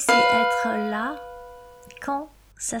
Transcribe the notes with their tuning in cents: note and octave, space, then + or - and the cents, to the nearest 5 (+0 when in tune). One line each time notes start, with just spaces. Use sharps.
B4 +0 F5 +10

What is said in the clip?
c'est être là quand ça